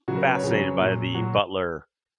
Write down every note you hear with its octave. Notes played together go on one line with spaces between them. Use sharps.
C#3 F#3 F#4
A#4
B4
C#5
C#3 F#3 G#4
A#2 F#3
A#2 F#3 F#4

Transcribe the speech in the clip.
fascinated by the Butler